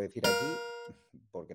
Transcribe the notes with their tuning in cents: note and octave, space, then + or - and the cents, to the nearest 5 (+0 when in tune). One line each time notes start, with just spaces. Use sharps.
A#4 +30 F5 +0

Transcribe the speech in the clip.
decir aquí porque